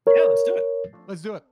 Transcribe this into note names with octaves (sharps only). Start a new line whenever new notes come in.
A#4 C#5